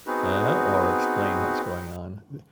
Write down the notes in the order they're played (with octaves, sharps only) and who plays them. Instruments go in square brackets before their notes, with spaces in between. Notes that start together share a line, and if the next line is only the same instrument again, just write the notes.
[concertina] B3 C4 D#4 F#4 G#4 B4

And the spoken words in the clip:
uh, or explain what's going on.